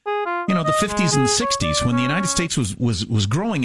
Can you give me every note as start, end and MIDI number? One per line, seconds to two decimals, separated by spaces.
0.06 0.22 68
0.26 0.42 65
0.49 0.59 75
0.64 0.81 75
0.89 1.11 56
1.12 1.34 68
1.42 1.56 73
1.62 1.85 74
1.92 2.43 61